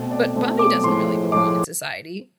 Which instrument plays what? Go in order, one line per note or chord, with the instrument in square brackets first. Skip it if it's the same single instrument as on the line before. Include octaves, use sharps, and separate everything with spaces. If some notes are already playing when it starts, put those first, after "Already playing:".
Already playing: [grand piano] B2 A3 C4
D5
B2 A3 C4
D6
A2 F3 G#3 C6
A2 F3 G#3 D6